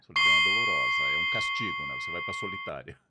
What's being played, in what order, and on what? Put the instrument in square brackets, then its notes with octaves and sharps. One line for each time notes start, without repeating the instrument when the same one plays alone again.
[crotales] C#6 C7 G7